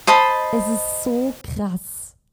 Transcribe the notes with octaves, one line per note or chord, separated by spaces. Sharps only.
C5 D#5 A5 B5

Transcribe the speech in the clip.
Es ist so krass.